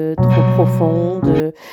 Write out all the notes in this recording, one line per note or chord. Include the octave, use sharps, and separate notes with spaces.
B2 F#3 G3 A#3
C#3 A#3 C#4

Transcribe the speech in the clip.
trop profondes.